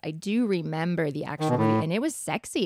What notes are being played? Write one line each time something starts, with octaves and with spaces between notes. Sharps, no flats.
D#3
B2
A2